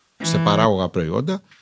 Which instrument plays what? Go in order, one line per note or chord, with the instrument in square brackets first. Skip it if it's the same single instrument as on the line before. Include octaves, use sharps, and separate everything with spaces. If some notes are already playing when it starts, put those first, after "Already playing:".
[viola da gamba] E3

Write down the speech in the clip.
σε παράγωγα προϊόντα,